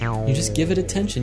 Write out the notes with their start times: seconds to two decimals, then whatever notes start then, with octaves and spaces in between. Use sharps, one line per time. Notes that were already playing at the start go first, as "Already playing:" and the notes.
0.01 A#2
0.12 A2
0.48 G#2
0.86 F#2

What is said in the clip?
You just give it attention.